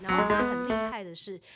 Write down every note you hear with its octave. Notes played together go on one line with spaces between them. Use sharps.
F#3
G#3
G#3
B3
A3